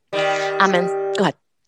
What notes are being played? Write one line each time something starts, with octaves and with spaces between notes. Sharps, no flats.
D#3 G3